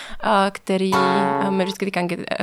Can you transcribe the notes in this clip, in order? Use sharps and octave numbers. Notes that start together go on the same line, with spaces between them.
C#3 F#4 A4 B5 C#6 F6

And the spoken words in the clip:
uh, který uh, mi vždycky ty, kanky, uh,